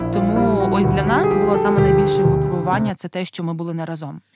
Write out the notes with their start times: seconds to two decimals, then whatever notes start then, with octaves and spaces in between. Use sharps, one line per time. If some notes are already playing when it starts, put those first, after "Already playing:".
Already playing: A#1 E4
0.14 F4
0.36 G3 E4
0.60 F#4
0.84 D2 F#4
1.07 G4
1.23 G#4
1.30 F3 G4
1.54 A4
1.78 D2 G4
2.25 D2
2.72 C3